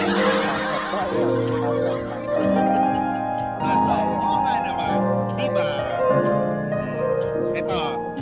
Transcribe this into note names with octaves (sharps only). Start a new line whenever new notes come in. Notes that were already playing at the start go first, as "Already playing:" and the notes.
Already playing: G2 F3 G#3 D#4 A#4
C5
A#2 F3 C4 D#4 A#4
C5
A#4
D5
C5
D5
G#2 G3 C4 D#4 D#5
G5
F5
G#5
F2 D#3 G#3 A#5
G#5
G#5
A#5
G5
A#5
G#5
F5
G5
F5
A#2 G3 D4 D5
C5
D5
C5
D#5
F5
C5
D3 F3 G#3 D5
D#5
A#4
C5
A#4
G#2 F3 A#3 D#4
A#4
G#5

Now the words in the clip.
pasok tayo. Pasok, pasok. Pasok, Pasok. tayo. Oo nga naman. Pasok tayo. ba? Mm-mm. Ito.